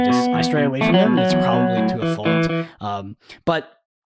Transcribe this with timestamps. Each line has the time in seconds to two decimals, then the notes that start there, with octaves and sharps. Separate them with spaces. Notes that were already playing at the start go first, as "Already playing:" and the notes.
Already playing: B3
0.09 B2
0.33 E2
0.57 B2
0.81 E2 A3
0.94 F#3
1.05 B2
1.17 F#3
1.30 E2
1.53 B2
1.77 A2
2.02 E3
2.25 A2 E3
2.49 E3